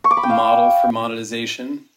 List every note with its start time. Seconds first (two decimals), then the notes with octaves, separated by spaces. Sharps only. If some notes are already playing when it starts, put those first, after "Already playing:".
0.04 C#6
0.11 D6
0.17 B5
0.23 G5
0.30 F5